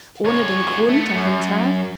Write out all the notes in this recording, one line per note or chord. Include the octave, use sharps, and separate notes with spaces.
E2 C#5
A3 B3
F#2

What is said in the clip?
ohne den Grund dahinter